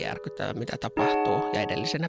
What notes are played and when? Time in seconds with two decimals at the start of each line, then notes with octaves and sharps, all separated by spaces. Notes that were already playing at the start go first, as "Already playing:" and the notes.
Already playing: G#4 B4 D5
0.97 D#4 G#4 C#5 F#5 A5